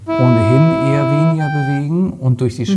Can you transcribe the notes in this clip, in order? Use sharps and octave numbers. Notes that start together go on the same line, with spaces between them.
E4
G5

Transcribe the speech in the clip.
ohnehin eher weniger bewegen und durch die mhm.